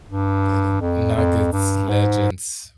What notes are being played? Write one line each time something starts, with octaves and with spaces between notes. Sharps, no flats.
G2
F2
F2
G2
G#2